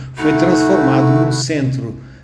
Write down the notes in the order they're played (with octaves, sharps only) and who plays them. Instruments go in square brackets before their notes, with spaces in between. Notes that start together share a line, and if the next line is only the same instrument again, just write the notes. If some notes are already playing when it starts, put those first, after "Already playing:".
[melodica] A3 E4 F#4 [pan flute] D#4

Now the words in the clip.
foi transformado num centro